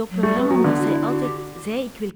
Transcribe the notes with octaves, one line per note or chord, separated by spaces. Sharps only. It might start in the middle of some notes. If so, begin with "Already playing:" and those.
F#3
G3 A3
B3
F#3 B3
D3 B3
F#4
E4
E4
F#4
G4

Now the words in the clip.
op programma, omdat zij altijd zei, ik wil